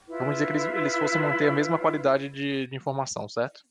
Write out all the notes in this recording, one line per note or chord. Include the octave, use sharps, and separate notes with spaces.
E4 F4 B4